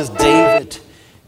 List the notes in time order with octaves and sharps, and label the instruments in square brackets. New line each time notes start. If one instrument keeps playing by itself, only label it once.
[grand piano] E4 A4 [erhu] E5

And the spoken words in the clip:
as David,